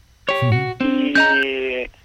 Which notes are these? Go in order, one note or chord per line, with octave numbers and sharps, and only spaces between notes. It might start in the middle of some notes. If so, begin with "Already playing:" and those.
G4 C#5
F#4
C4
C#4 D#5 A#5 G6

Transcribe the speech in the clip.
y,